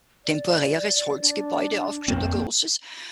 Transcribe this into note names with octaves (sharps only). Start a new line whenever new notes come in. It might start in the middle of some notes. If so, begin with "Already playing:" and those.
D5
D4
F2 A#3 C4 G5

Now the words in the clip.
temporäres Holzgebäude aufgestellt, ein großes.